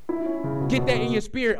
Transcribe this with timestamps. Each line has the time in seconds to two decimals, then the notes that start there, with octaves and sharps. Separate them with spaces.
0.09 E4
0.26 C#4
0.44 C#3
0.60 B2
0.77 B2
0.95 B2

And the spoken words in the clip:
Get that in your spirit.